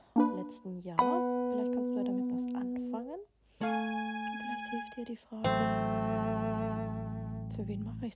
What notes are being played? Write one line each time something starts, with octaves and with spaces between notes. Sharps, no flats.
A#3 D4 B4
B3 B4 F#5 B5
A3 F5 G#5
A1 F#3 A3 C4